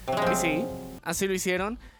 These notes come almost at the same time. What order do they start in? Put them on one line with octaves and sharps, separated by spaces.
C3 F#3 G#3 F3 C4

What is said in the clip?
Y sí, así lo hicieron.